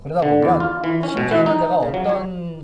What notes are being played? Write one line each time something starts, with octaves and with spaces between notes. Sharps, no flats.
D3
E2
F4
E3
C#4
B2
E3
D#4
C#3
F#3
C#5